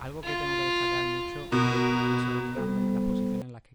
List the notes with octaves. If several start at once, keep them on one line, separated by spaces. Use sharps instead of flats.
F4
B2 A#4
G3 B3 A4 C5